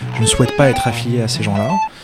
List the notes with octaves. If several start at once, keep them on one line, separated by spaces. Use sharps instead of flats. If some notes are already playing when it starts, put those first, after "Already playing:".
B1
A4
C#5
G#4
B3
G5
A#2
C3
B2
E3
E5
A5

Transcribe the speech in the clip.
ne souhaite pas être affilié à ces gens-là.